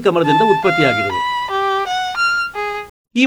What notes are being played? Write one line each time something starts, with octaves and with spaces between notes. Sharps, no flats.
A5
F5
B5
G4
F#5
F6
G#4